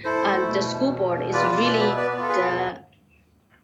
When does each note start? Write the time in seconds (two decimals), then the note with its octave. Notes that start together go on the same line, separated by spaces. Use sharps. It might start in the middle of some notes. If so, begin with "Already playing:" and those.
0.04 E4 A4 C5
0.26 A3
0.48 B2
0.69 E2
0.90 B2
1.12 E2
1.32 F4 B4 D5
1.55 B2
1.65 D5
1.73 E5
1.75 B3 B4 D5
1.96 B3 B4 D5
2.18 F4 A4
2.29 G#4 B4
2.40 B2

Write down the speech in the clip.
uh, the school board is really the